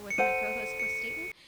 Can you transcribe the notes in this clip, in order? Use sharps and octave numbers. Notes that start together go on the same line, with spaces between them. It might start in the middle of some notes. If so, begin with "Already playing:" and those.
C#7
A4 C5 F#5 D#7
C#7